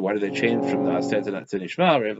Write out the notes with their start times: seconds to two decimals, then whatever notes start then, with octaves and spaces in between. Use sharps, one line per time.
0.24 F#2 A#2 C#3 C4